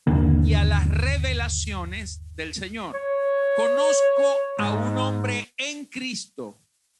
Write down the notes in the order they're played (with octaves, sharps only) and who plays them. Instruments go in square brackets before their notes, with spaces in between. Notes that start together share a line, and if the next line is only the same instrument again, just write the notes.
[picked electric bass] G1 D#2 D3 A#3
[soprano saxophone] C#5
[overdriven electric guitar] G#2